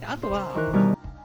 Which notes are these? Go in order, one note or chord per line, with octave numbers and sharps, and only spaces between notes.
C5
D#3 E3 A#4 F#6
B2 G3 A#4 B4 G#5 F6